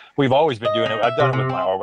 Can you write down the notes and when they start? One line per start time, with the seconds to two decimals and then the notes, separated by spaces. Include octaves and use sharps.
0.65 D#5
0.86 D#4
1.03 E5
1.20 C3
1.33 C3
1.49 C4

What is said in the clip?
we've always been doing it. I've done it with my art.